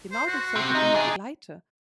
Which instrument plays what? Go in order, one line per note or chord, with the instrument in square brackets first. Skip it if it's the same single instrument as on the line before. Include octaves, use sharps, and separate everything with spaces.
[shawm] C5
F#4
[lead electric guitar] C3
D#4
[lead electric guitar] C2 G#4 [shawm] D4